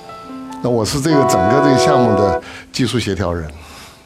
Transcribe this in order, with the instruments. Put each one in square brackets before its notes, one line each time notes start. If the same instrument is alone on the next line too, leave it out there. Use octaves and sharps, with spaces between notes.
[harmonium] E4 F#4 B4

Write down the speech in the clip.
那我是这个整个这个项目的技术协调人。